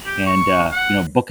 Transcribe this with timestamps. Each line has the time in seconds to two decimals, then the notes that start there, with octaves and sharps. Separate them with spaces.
0.06 G4
0.26 C#6
0.72 F#5